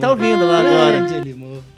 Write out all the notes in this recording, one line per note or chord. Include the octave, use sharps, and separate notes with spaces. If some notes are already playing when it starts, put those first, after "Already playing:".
F4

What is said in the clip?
tá ouvindo lá agora. Grande Eli Moura.